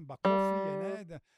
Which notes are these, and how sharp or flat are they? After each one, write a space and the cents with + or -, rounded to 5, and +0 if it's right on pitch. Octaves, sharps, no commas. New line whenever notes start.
G3 -15